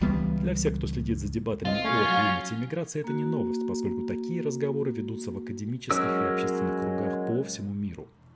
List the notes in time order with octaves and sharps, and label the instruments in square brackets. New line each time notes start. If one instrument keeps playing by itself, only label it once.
[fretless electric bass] C#2 E3 G3 B3
[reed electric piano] C2 C4 D#5 [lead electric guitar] F4
[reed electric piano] B2 A3 [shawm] C#4
[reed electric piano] F#3
[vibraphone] A#3 F#4
[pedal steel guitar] F#3 G#3 C#4 A#4 E6